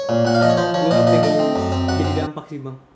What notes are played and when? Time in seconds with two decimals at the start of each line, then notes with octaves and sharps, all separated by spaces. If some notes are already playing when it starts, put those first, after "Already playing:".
Already playing: C#5
0.09 A#2
0.25 A#2 F#5
0.35 F5
0.41 F3 D#5
0.50 C#5
0.57 F3 C5
0.74 F3 C#5
0.91 A#2 D#5
1.07 F3 D#5
1.23 A3 D#5
1.39 C4
1.56 F#2
1.72 C4
1.88 F#2 F#5
2.05 C4